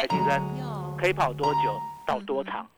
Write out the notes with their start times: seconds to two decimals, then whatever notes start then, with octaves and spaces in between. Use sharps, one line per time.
0.10 D2 F#3 G#3 A#5
1.43 A#5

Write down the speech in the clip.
台积生可以跑多久，到多长？